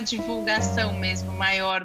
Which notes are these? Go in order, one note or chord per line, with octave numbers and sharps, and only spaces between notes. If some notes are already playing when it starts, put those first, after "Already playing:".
E4
F#2 G3 F5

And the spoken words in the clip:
divulgação mesmo maior